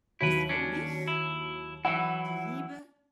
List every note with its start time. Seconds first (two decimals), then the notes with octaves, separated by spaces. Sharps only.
0.21 D#2 F#3 E4 B4
0.49 C#4 D4
1.08 E4
1.85 E3 F#3 E4 F#5